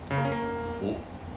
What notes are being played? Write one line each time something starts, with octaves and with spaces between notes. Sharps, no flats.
C#3
A#3
C#4
A#3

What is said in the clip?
お？